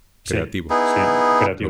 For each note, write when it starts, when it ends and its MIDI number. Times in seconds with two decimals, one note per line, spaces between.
0.70 1.45 59
0.70 1.45 63
0.70 1.45 64
0.70 1.45 68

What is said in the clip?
Creativo. Sí, creativo.